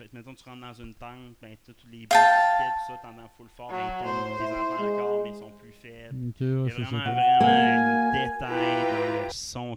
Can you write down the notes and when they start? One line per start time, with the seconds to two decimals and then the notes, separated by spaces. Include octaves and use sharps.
2.11 F5 G5 A5
3.69 F#3
4.05 A2 C5
4.39 E4
4.79 G#3
7.06 F#4
7.40 A#3 G#5
8.47 E4 F4 G4 B4 G5 A#5